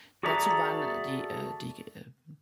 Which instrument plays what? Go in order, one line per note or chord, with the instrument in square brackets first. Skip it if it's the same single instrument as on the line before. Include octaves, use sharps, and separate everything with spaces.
[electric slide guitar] F#4 G#4 A4 D5 E5 A#5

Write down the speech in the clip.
dazu waren die, äh, die, äh,